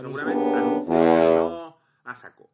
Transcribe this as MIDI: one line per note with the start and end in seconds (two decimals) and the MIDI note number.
0.22 0.80 42
0.22 0.80 49
0.22 0.80 58
0.22 0.80 59
0.22 0.80 62
0.22 0.80 67
0.87 1.46 40